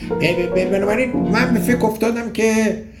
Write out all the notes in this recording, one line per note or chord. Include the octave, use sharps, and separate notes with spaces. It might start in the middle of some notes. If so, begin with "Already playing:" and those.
Already playing: G#2 F3 A#3
A#4
B4
B2 G#3 B3 C#5
B4
F#2 C#3 F3 A#3